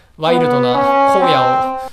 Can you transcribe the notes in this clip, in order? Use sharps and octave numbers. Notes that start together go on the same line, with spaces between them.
B3
C#4
C4